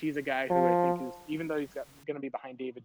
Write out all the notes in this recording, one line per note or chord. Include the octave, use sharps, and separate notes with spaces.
F3